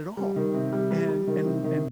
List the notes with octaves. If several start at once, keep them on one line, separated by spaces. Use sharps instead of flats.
G3
D#3
C3
G3
G3
G3
D#3
C3
D#3